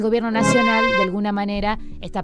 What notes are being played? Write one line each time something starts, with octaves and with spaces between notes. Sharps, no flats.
C3 E3 G#3 C#4 C5